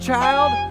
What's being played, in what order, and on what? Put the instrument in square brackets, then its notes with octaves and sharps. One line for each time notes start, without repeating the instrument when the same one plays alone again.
[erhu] G#5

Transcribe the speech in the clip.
child,